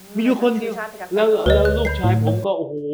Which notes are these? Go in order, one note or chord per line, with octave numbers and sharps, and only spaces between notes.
D2 B4 C#5 D#5
F#6
B5 G6 C7
A2
C#5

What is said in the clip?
มีอยู่คนเดียวชูชาติพิทักษ์แล้วสันติแล้วลูกชายผมก็โอ้โห